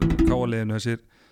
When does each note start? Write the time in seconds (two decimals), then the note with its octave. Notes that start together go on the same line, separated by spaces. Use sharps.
0.02 E3
0.10 D#4
0.19 E4
0.27 F#3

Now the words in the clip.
káaliðinu þessir,